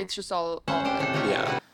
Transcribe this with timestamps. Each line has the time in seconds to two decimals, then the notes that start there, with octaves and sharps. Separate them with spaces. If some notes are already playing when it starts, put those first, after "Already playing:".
0.68 C#4 C5 E5 F#5
0.85 D4 G4 C5
0.99 A2 C3 D4 A4
1.13 F3 A3 D#4 F4 C#5 E5
1.28 B2 F3
1.45 C3 A3 B3 E4 F#4 B4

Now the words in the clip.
it's just all all of it. Yeah.